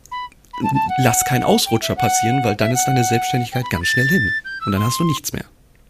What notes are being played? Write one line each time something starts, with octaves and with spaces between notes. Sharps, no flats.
B5
B5
A5
A5
F#5
G5
E5
F#5
E5
F#5
G5
B5
B5
A6
G6
E6
C6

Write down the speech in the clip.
lass keinen Ausrutscher passieren, weil dann ist deine Selbstständigkeit ganz schnell hin. Und dann hast du nichts mehr.